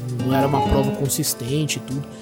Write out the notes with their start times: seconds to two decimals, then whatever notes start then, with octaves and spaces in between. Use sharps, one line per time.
0.19 C4
0.31 C#4
0.42 A4
0.54 G#4
0.65 G#3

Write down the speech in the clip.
Não, era uma prova consistente e tudo.